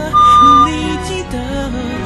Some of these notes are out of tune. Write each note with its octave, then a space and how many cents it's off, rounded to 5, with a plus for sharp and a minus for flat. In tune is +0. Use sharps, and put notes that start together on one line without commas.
D6 +40